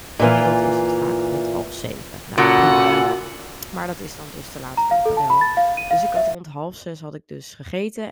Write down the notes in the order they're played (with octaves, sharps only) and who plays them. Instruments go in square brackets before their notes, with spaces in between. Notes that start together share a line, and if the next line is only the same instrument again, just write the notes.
[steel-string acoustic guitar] A#2 E3 F4
[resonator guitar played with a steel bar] A#2 [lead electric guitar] C#3 [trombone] F#4 [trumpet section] A4 F#5
[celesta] A#5
F5
A4
A5
B5
A6
F5
D#7
F5
E5